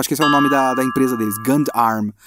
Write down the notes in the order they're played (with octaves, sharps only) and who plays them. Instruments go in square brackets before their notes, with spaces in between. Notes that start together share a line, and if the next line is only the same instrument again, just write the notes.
[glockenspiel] C6 D6 E6 G#6 F7